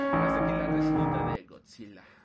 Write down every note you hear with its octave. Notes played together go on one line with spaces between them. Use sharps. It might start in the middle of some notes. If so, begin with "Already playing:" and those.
Already playing: C#4
A1
A1
D#3
E1